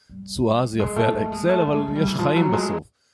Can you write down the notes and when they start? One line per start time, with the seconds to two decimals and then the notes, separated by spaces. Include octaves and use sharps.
0.09 G3
0.72 G3
0.80 G#3
0.96 A3
1.14 A3
1.25 A3
1.32 G#3
1.49 A3
1.68 A3
1.72 G#3
1.88 G#3
1.95 G3
2.07 E3
2.19 F3
2.36 F#3
2.53 G#3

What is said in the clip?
תשואה זה יפה על האקסל אבל יש חיים בסוף.